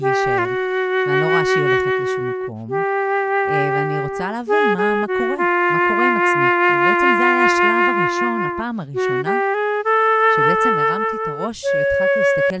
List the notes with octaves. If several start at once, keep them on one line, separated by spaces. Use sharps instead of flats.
G4
F4
F#4
G4
G#4
G#4
F#4
F4
F#4
G4
G#4
A4
C#5